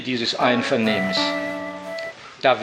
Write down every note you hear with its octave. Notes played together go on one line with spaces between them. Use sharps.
A3 C4 C#4
C3 B3 E5
F#2 D4
E5